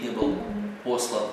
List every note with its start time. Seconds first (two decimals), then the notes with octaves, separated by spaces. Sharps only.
0.22 D4
0.31 F#3
0.40 A#3
0.49 G#3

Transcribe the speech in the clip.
не был послан